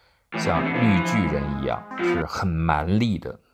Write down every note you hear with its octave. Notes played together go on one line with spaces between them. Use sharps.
A2 E3
B2
C3 E3
D3
E3 F3
F3
G#3
C4
F3 B3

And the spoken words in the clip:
像绿巨人一样是很蛮力的、